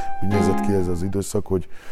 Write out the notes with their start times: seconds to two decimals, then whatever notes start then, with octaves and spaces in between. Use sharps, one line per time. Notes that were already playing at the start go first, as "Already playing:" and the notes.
Already playing: G5
0.31 G#3 C#4 F4 G#4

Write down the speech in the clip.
úgy nézett ki ez az időszak, hogy